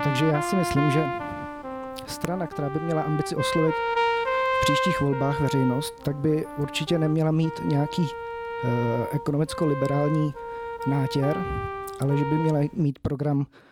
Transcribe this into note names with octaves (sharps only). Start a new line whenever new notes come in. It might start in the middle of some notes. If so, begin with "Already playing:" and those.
Already playing: D4
F4
F4
D4
C4
D4
G4
C5
A#4
A#4
C5
A#4
C4
D4
G4
A#4
C5
A#4
A#4
G4
A#4